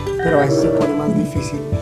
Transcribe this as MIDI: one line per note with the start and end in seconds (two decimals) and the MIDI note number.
0.19 0.44 78
0.19 0.44 91
0.19 0.44 94
0.49 0.85 63
0.49 0.85 64
0.49 0.85 70
0.49 0.85 73
1.07 1.25 53
1.07 1.25 56
1.07 1.25 57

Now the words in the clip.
pero a veces se pone más difícil,